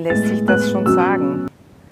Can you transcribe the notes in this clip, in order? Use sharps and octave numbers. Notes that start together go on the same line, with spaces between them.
A2 G#3 B3 A6
A2 G#3 B3 F#6
B2 F#3 C#4 E6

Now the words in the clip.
Lässt sich das schon sagen?